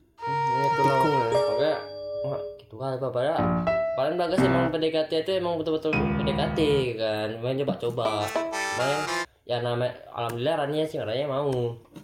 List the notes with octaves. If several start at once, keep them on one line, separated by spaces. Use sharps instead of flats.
A#4
G#4 D5
A#1
E5
C2
D#1 C#2 D#7
E4 D6
A3
E4
G3 A4
F#3 G#4 F6
E3 F3 F4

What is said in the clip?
Hmm, itu lah. Tikung ya. Wah, gitu kan apa pada paling Bagas emang PDKT itu emang betul-betul PDKT kan. Main coba-coba. Cuman kan ya nama alhamdulillah Rania sih Rania mau.